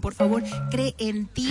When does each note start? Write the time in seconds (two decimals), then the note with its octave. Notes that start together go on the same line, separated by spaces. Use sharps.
0.20 G#3 C#5
0.52 C#3